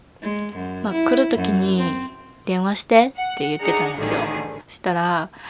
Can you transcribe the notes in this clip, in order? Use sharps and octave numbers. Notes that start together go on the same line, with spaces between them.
G#3
F#2
E4
F#2
C4
F#5
D4 D#4 G#4 F#5 A#5
A1 D2 D3 D#3 G3 G#4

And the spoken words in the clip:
まあ来る時に電話してって言ってたんですよ。したら